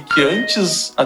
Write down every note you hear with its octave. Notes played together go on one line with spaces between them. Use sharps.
F6
C5
D#5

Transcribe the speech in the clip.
que antes a